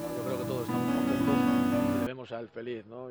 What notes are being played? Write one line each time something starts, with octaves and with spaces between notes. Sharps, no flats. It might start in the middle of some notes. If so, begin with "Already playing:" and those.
Already playing: E3 D4
G2
E3
E3 B3
C#4
G2
C#4
E3
B3
G2 C#4
G2 D4